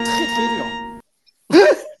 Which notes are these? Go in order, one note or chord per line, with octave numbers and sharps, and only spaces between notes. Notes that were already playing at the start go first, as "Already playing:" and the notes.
Already playing: A#3 A#5
A#3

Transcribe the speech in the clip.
Très, très dur.